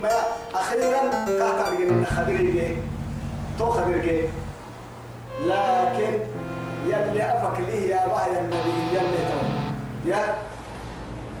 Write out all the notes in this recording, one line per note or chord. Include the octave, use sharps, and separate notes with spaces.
A#4
F4
A3
G3
D6
A#1
F#1 D2 G#2 A#3
C5 C#5
A#3 F#4 B4
E3 C4 F4
D3
E2 D3
A4 F5 F#5
C#3 G#3 B3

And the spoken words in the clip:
ما أخيرا كاتر إن خبري تو خبري لكن يلي أفك ليه يا بها النبي يلي تو. يا.